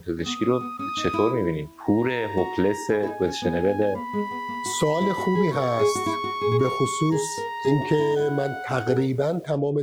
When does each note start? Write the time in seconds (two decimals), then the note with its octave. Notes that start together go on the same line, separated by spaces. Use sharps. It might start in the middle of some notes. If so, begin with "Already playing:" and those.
0.19 C#4
0.26 B3 D#6
0.43 C#4
0.61 B3
0.79 C#4 D#6
0.97 D#4
1.14 E4
1.85 A#5
2.37 F#4
2.89 E4 G#5
3.03 E4
3.07 D#4
3.25 C#4
3.42 B3
3.95 A#3 B5
4.13 G#3
4.31 B3
4.48 A#3
4.66 F#4
5.01 E4
5.18 F#4
5.35 G#4
5.53 A#4 C#6
5.79 G#4
5.95 F#4
6.06 E4
6.24 F#4
6.41 G#4
6.52 G#4
6.59 A#4 C#6
7.11 G#4 A#5
7.38 A#4
7.65 G#4
7.81 F#4
7.99 E4
8.10 D#4
8.17 E4 F#5
8.71 F#4
8.87 G#4
8.96 A#4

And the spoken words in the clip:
پزشکی رو چطور می‌بینیم؟ پور هوپلس کوشنبل؟ سوال خوبی هست به خصوص اینکه من تقریبا تمام